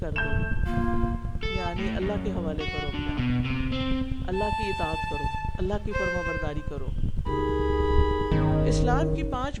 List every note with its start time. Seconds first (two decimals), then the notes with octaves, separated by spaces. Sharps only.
0.16 A3 G6 E7
0.66 A#3 F4
1.43 A4
1.78 A2
2.02 F#2
2.60 F#4
2.94 D3
3.17 B2
3.45 C3
3.72 C4
4.34 A5
5.92 C5
7.26 C#2 D#4 G4 G#4 A#4 B5
8.31 G1 D#3 C#4 D#4 C#5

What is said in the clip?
کر دو۔ یعنی اللہ کے حوالے کرو اپنے آپ۔ اللہ کی اطاعت کرو، اللہ کی فرما برداری کرو۔ اسلام کی پانچ